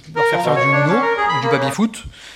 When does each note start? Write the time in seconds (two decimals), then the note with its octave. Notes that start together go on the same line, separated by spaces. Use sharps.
0.16 A#4
0.32 F3
0.44 B2
0.56 C#5
0.72 D4
0.90 C#4
1.02 A#4
1.17 G#4
1.29 B5
1.42 A#3
1.56 C#3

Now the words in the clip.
leur faire faire du Uno ou du baby-foot,